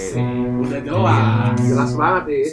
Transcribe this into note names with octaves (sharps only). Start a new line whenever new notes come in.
B2
A2
B2